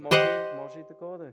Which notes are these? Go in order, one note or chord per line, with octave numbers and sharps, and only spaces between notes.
G4 C5 D#5 F#5